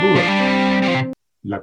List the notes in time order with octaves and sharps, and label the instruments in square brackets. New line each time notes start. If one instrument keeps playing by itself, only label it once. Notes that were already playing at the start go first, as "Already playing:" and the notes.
Already playing: [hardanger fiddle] D4
[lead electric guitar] F3
G3
[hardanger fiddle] C4
[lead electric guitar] G3
F3
C3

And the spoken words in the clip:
duda. La